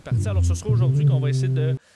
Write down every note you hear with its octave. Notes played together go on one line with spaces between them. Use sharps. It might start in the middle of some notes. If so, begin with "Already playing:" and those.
A#2
G2
F2
A#2
C3
D3
C3